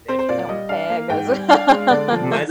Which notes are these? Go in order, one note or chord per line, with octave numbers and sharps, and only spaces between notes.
C4 C5
C5
A#2 D5
G3 D#5
D4 F5
A#3
G#2 G5
G3
D4 F5
G#3
D3 D5
F3